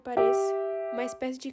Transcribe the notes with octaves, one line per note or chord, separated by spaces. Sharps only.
G4 E5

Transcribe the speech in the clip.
pareça, uma espécie de